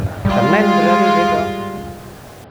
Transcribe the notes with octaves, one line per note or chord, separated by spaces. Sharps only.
G3 G#3 F4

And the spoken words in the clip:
Senin berarti besok.